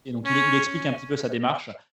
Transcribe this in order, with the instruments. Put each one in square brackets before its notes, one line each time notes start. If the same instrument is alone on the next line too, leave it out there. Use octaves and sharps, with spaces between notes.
[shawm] C#4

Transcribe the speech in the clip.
Et donc il, il explique un petit peu sa démarche